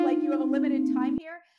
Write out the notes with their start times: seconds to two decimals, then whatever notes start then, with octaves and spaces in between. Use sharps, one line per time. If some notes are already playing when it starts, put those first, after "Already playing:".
Already playing: D4 D#4 F4
0.19 D4
0.41 C4
0.64 A#3
0.86 A#3